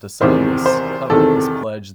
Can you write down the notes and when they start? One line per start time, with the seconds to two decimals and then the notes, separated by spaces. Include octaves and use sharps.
0.21 E2 C3 D#3 C5
0.66 C5
1.10 E2 C3 D#3 A4